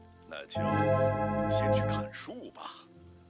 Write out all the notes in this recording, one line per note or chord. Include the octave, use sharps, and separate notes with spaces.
G1 G#2 C5 E5 G#5